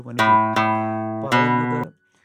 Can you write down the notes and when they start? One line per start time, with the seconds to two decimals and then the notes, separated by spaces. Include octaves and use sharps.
0.19 A2
0.56 A2
1.32 B2